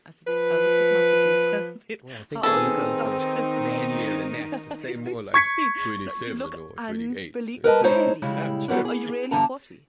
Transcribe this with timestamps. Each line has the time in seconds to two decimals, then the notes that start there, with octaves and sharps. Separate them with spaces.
0.28 F3 B4
2.43 D#3 B3 C4 D#4 G#4 A4
5.34 C#6 G#6 B6 C#7
7.64 A#4 B4 D#5 A5
7.84 G#3 D#4 E4 C5 C#5
8.22 C#3 G3 G#3 E4
8.68 F#3 G3 B3 C#4 D4
8.85 G#4
9.31 E2 G2 D3 A5 A#5